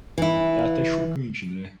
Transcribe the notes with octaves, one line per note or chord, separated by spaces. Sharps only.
E3 E4